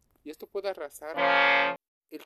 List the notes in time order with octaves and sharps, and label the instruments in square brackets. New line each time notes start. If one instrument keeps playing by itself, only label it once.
[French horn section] C#3 F3 A#3 C#4